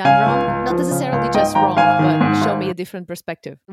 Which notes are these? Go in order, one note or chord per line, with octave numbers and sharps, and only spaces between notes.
C#3 F5 G#5
C#2
C#2
F3
C#3
C#2
G#2 D#5 G5
G#1 G5 A#5
G#1 F5 G#5
D#3
G#2
G#1